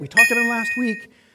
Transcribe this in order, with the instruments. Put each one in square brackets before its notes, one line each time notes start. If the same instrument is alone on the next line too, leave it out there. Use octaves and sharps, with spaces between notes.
[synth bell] A#6 D#7